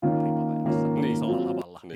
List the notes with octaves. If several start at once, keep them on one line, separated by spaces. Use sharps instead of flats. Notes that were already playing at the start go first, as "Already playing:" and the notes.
D#3 A#3 C#4 F4
D#3 A#3 C#4 F4
F#3 C4 F4